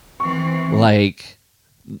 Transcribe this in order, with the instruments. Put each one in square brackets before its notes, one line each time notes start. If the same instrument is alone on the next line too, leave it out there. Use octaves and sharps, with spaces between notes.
[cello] E3 C4 [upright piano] C#6